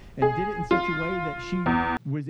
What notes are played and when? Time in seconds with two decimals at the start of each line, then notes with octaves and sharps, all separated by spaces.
0.22 G#4
0.71 F4
1.66 E2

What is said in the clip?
and did it in such a way that she was